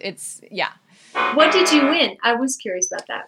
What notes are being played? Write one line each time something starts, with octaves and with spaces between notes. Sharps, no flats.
D2 A#2 C#3 D#4 F#4 B4
B2 D3 E3 F#3 G#3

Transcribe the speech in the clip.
It's yeah. what did you win? I was curious about that.